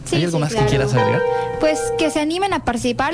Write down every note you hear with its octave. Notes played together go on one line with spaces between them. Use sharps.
A#1 G#4
A#4 B4 G5